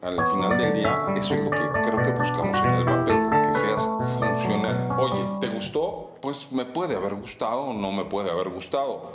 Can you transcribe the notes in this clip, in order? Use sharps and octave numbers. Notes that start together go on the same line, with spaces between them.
B3 C#5
F#3
D5
D3
C#4 E5
G3
D3
C#4 D5
A3 D5
B2 D5
D4 D5
G3
F#4
B2
E4 G4
A3 A4
D3 A4
C#4 B4
A3
B2
A3 D5
F#3
B2
C#4
G3